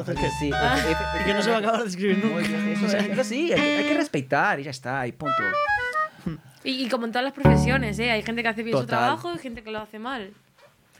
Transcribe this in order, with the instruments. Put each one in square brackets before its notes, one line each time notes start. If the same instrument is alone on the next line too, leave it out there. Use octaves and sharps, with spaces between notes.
[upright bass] C#2 D#3 [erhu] A5
[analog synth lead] D#5 [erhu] F#5 [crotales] F#6 G6
[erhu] A5
[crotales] A#6 B6
[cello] G#3
D4
[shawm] E5
F#4
D5
G#5
B4
D#5
[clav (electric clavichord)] D2 F#3 F#5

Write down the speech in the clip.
Entonces, que- sí. Ah. Y que no se va a acabar de escribir Muy nunca. bien, Eso, O sea es, que- eso sí, hay que, hay que respetar y ya está, y punto. Y, y como en todas las profesiones, ¿eh? Hay gente que hace bien su Total. trabajo y gente que lo hace mal.